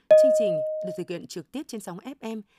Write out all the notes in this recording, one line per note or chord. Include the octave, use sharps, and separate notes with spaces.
D#5